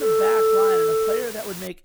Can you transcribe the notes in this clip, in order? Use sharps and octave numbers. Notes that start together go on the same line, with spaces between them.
A4